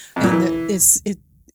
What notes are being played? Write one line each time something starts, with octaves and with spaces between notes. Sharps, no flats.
F2
A#2
E3